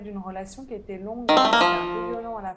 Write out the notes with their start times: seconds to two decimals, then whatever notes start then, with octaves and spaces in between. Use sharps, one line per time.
1.29 D#3
1.37 C4
1.45 A3
1.53 A#3
1.61 F3